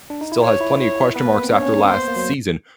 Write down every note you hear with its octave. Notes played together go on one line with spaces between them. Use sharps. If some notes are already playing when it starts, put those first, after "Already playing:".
D4
D#4
E4
F4 C#5
E4
C#5
B3 B4
A#3
B3
C4
D4 C#5
C#4
A#3 C5
B3
A#3
F#3